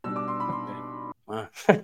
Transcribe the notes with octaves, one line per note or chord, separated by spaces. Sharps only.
B2 G3 D4 E6
D6
C6
B5
C6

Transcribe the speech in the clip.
que Ah.